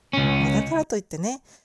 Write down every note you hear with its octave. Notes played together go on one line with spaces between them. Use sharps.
C#2 C#4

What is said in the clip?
まあだからといってね、